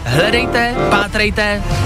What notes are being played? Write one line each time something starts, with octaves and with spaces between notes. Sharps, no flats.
E2 D3 G3 C4 F4
E2 D3 G3 C4 F4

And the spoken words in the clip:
hledejte, pátrejte,